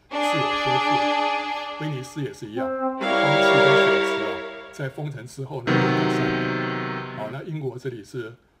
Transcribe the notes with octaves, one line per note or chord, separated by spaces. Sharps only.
D4 G#4
C4
G3 E4 G4 A#4 C#5 F5
C3 D#3 F#3 B3